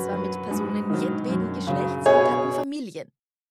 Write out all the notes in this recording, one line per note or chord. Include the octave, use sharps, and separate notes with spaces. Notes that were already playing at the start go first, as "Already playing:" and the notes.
Already playing: F#2 F#4 B4
F#3
G#2
D#3 F#3
F#2
C#3 F#3
B2 G#4 C#5